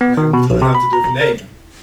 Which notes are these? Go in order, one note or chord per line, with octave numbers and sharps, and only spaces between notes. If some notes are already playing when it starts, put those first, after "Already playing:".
B3
D#3
B2
A#1
C3
B5
A#5
A#4